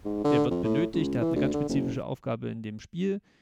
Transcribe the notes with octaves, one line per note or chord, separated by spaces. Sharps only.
G#2
D3
F2
A2
C#2
E3
D2
D3
F#1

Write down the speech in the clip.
der wird benötigt, der hat eine ganz spezifische Aufgabe in dem Spiel